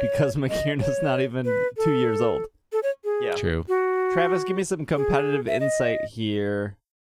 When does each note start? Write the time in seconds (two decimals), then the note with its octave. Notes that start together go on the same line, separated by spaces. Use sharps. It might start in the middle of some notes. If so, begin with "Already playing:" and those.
Already playing: C#5
0.49 D#5
0.81 C#5
1.45 B4
1.77 A4
2.72 A4
2.83 C#5
3.04 G#4
3.68 F#4
4.96 G#4
5.47 E5
5.60 D#5